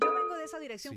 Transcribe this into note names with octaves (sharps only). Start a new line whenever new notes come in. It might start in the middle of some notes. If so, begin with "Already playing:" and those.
A4